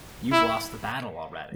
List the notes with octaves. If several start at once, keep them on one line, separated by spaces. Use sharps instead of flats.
E4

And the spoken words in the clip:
you've lost the battle already.